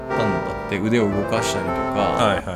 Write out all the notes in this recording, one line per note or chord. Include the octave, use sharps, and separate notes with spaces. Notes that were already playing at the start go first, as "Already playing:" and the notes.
Already playing: C3
D2 G4 A#4
G3
A#2
E3 E5
D5
C5
C3 G4 A#4
A#4
C4 A4
E3 A4